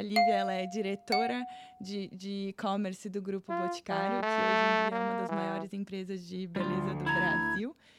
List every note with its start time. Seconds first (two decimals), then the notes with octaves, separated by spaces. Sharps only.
0.16 F5
1.12 F#5
3.49 F4
3.90 G3
4.23 A3
4.91 A#3
5.29 E3
6.56 D2 G3 F4
7.06 E4 A#5 G#6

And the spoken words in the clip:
Lívia ela é diretora de e-commerce do Grupo Boticário, que hoje em dia é uma das maiores empresas de beleza do Brasil,